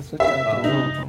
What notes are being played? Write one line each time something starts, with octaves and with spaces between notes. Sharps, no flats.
E5
D#4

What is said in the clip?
Só teatro. Palco, né?